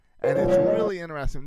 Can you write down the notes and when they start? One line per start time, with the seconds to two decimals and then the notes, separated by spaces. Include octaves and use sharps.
0.24 C5
0.35 C2 A#2 F3 C#5
0.51 C#5
0.66 D#5